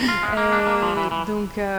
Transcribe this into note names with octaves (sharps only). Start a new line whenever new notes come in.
F4
G#3
A#3
D4
A#3
F3
E3
E3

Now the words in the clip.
Euh, donc